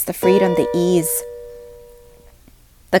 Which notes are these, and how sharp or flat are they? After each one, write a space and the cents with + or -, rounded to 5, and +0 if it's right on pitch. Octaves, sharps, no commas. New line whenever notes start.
B4 -45 D5 +0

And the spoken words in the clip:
the freedom, the ease, the